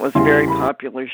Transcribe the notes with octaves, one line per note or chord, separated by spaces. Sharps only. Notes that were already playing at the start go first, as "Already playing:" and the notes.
E2 C#3 E3 G3 C6
B5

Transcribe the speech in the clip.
was a very popular